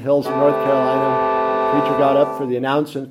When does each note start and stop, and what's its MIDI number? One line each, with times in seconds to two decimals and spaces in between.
0.24 2.50 57
0.24 2.50 60
0.24 2.50 67
0.24 2.50 71
0.24 2.50 81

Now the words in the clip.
hills of North Carolina. The preacher got up for the announcements